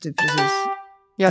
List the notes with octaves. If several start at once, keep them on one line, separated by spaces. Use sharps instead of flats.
A5
B4
G4